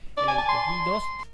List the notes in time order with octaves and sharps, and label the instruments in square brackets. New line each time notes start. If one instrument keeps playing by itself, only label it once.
[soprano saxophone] D5
G#5
A5
C6